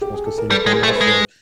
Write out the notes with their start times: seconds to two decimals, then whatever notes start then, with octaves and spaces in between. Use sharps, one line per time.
0.01 G4
0.14 G#4
0.26 A4
0.38 A#4
0.50 G3 A4 B4
0.64 G#3 A4
0.72 G#4 A#4
0.83 A3
0.90 C5
0.95 A4 B4
1.01 G#3